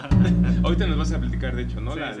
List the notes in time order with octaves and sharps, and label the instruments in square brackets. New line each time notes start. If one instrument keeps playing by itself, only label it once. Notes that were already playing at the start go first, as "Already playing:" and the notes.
[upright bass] A#1 F#3